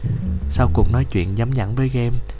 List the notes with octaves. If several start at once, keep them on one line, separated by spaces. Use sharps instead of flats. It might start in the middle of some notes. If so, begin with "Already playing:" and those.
G1 A2 C3 E3
D#2 F#3
C#2
E2